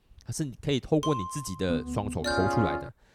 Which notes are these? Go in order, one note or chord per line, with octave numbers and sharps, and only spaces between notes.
C6
D2 B3
C#4 F4 G#4 D5 F6 G6